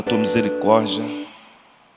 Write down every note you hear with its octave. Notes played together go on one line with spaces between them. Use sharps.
D4 F#4 A4 B4 D5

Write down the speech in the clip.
à Tua misericórdia,